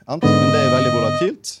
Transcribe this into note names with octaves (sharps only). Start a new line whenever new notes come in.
G#2 D3 B3 D#5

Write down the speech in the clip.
Ant? Men det er veldig volatilt.